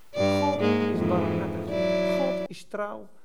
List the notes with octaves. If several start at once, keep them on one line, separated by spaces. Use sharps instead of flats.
G2 D5
G#2 G#3 A#3
F2 G#2 E3
F#3 E4 D5